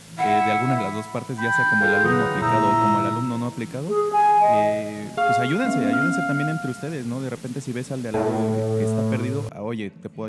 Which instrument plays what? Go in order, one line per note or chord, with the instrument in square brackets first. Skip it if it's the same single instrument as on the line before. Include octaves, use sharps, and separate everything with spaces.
[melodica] E4 [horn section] E5 [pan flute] F#5
[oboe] G5 [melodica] B5
[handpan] F4 A4 [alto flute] G#4 [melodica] F5
[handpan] D3 F#3 [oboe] D#4 [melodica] B4 F#5
[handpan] A#2 [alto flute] E4 [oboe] E5 [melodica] A#5
[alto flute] G#4
G#5
D#5
[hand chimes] G#4 C#6 F6 [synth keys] F5
[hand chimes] B3 C#4 E5
F6
[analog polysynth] A2